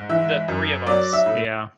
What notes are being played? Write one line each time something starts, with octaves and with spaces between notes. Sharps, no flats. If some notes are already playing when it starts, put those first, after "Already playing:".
Already playing: G#2
E3 E5
F#2
F#3 D5
E5
A2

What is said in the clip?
the three of us. yeah.